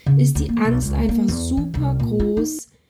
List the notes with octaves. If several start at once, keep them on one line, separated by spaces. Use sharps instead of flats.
C#3
D2
A#3
B1
C#2
A#3
E2
E3
C2
A#2
F4
D#4